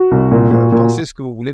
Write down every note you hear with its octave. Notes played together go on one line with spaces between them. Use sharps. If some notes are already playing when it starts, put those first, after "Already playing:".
Already playing: F#4
C2
A#2
A#2
A#2